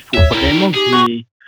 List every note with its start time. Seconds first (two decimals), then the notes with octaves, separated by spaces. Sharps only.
0.14 C#5 E5
0.32 G3 E4 A#4
0.50 D#4
0.74 G4 G#4
0.92 F#4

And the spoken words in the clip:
faut vraiment que j'ai.